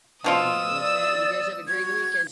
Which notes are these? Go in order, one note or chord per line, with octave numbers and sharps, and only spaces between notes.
B2 F3 F4 D#6 E6
D5
F#4 G#6